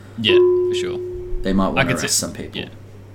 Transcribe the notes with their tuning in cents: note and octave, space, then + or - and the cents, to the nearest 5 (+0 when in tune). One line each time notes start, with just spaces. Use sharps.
F#4 -45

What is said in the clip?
Yeah, for sure. They might want to rest some people. yeah.